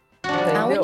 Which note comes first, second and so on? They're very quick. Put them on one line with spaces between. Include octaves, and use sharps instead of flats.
F#4 D4 F3 G3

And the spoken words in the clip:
A Entendeu?